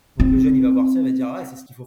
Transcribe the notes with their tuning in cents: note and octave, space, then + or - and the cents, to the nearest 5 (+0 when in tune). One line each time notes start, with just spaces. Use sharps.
C4 +0 D#4 +0